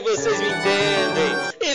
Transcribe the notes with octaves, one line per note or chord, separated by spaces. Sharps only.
C#3 D5
G3 D4
E3 F#5
G3 D4 G4 B4
D3 G5
A3 D4 F#4
F#3 G5
C#4 F#4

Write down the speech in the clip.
vocês me entendem. E